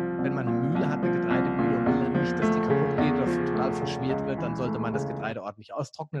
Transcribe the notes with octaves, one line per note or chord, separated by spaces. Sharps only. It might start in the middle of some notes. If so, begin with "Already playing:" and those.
Already playing: C2 F3
C2
A#2
C2
F3
C2
A#2
E2
F3
A3
C#3
E2
F3
A3
C#3
C#2
E3
A3
C#3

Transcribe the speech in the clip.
wenn man eine Mühle hat, eine Getreidemühle und will dann nicht, dass die kaputt geht oder total verschmiert wird, dann sollte man das Getreide ordentlich austrocknen.